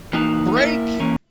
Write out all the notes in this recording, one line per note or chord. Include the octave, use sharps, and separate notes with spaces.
E3 A#3 D#4 F#4
A#3 E4 A#4 E5
E3 A#3 C#4